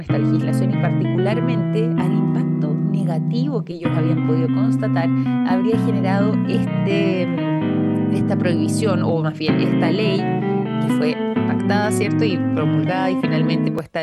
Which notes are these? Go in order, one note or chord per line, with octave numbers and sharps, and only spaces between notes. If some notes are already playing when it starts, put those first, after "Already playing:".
C3 D#3 A3 D#4
C4
D#3 D#4
E4
F#4
E3 E4
D#3 F#3 B3
C3 D#3 B3 D#4
C4
C4
C4
C4
B3
B3
B2 F#3 A3 C4
C4
B3
C4
D#3 D#4
E3 E4
C4
D#3 D#4
A2 G3 B3
C3 D#3 F#3 A3 C4
C4
D#4
E3 E4
F#3 F#4
G3 G4
A3 A4
B3 B4
A3 A4
A2 F#3 A3 B3 A4
G3 G4
F#3 F#4
D#3 D#4
C4
D#3 D#4
D#4
C4
D#3 A3 B3